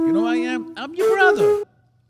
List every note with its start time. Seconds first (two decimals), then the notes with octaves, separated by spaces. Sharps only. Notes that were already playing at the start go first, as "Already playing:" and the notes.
Already playing: E4
1.01 A4
1.20 G#4
1.38 G#4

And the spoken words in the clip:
You know I am? I'm your brother.